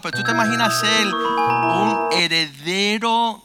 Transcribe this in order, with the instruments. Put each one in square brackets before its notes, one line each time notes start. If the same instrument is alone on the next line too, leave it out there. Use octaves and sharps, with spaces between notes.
[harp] B2 [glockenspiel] G6
[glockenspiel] E6 G#6
[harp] E4
[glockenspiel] G6
[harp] B2 [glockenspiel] E6
[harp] E4 [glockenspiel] D#6
[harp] A#4
A#3
[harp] A#4 [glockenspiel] C#6
[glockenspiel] B5
[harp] A#3
[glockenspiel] G#5
[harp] B2 [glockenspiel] A#5
[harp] E4 [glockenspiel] A#5
[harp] A#4
[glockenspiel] A#5
[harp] E4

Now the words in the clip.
Pero tú te imaginas ser un heredero